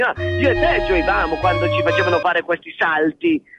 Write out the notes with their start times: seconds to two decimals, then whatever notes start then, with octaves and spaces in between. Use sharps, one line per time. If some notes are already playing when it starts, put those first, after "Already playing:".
0.17 F#2 F4 D#5
0.55 D1 D#4 G#5
0.90 G#1
1.43 G#2 D5 C#6
1.88 G#2 C5 D#6